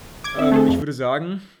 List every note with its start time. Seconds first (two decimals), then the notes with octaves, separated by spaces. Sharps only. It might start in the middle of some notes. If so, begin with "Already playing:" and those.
0.24 D6 G#6
0.39 C4 E5
0.52 A3 G#4 A4
0.69 F2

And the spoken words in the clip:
Ähm, ich würde sagen,